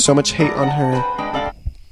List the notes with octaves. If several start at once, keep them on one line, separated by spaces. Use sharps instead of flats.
G#3
A2 F#3 G#4 D5 A#5
F#5 A5
B4 C5 G5 G#5
G#3 D4 G5
G4 A4 D5 F5 G5